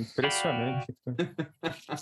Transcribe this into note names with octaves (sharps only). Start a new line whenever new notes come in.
F#4 D5 F5 G5 B5